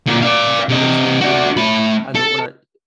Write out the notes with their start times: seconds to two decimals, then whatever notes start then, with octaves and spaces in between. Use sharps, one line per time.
0.06 A#2 D3
0.23 D5 F5
0.69 C3 D#5
1.21 D4 F#4
1.57 A3 B5
2.15 A4